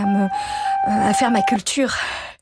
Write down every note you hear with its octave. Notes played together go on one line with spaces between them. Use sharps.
G5
G#5
G5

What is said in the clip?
à me, euh, à faire ma culture,